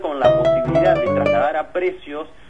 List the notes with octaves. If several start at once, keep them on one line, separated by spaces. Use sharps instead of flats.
D2 C3 E3 D#5
E5
D2 C3 E3
E5
E5
D5
G2 D3 C#5
D5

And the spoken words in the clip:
con la posibilidad de trasladar a precios